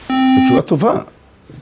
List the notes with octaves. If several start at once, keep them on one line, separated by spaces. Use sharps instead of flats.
C4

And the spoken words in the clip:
זו תשובה טובה.